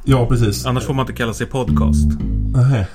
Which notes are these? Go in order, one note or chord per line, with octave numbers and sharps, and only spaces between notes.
B1
D2
G#1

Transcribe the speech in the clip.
ja precis. Annars får man inte kalla sig podcast. Nähä.